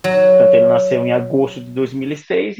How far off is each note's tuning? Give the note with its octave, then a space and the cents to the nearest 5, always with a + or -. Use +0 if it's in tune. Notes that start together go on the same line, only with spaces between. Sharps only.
F#3 +5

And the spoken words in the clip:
Portanto, ele nasceu em agosto de 2006.